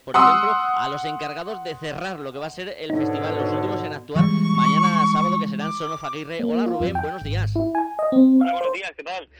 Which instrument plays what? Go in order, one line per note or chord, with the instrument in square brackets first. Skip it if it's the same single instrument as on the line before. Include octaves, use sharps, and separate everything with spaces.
[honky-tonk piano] F#5 C6 D#6 E6
[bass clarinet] G#2 [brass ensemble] B2 D3 [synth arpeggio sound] D#4 [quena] C#5
[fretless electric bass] E3 G3 G#3 [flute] C#6
[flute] D6
[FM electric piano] A#3
F4
F2
G5
G#1
E4
G#5
D#5
C4
F5
C5